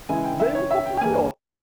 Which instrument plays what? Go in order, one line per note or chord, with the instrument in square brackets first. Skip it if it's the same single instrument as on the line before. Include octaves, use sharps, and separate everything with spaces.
[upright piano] C#3 E3 G#3 E4 G#5
G5
E5
C#5
E5
G5
G2 E3 A#3 G#5